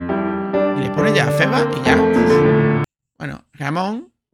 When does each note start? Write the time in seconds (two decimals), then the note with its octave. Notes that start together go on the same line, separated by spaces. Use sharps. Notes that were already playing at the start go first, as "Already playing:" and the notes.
Already playing: F2
0.09 G3 E4
0.53 G3 D4
0.98 D3 D4
1.27 D4
1.41 C4
1.56 A#3
1.85 F2 A3
2.16 A#2
2.30 D3
2.45 A2